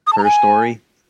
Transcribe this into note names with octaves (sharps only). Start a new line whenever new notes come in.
D#6
A5
A#5
G#5